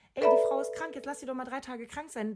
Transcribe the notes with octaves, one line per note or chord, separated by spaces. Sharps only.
A4 B4 D5 E5 A#5 B5